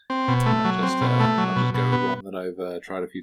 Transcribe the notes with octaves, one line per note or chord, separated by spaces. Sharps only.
C4
B2
A3
F#3
C4
B2
A3
F#3
B2
B2
B3